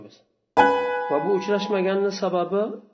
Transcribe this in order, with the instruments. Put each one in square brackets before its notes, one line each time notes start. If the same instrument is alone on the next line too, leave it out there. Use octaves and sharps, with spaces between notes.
[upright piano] B4 G#5 F#6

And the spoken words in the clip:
bo'lsa. Va bu uchrashmaganni sababi